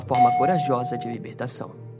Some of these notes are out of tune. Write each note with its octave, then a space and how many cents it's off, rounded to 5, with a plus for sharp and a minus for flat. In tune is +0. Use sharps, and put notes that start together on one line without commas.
F#5 -25